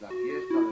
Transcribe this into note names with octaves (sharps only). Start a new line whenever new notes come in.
F#4
F#4
E4